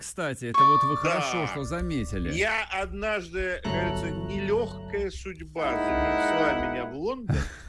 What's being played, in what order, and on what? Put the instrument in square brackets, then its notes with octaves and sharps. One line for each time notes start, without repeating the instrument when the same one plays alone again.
[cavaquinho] D5 C#6
[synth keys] G1 F#3 A3 A4 A#5 F#6
[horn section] G#2 A#3 D#4 E4 F#5